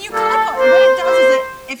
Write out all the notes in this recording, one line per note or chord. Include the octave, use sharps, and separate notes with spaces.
G3 A#3 F4 A4
A#3 D4 F4 C5
A#3 E4 G4 C5